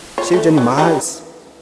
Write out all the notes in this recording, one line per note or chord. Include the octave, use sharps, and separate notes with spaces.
F4 C#5
A3
F#3
F#3 G3 D#4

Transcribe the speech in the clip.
cheio de animais